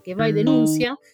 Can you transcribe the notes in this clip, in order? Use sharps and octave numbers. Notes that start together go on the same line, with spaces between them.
D#3
D#4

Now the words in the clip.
que va y denuncia,